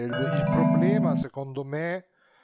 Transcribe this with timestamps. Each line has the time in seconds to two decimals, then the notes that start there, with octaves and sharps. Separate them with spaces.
0.10 D3
0.13 B2 E3
0.33 D3 G3
0.47 B3
0.52 E3 A3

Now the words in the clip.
Il, il problema secondo me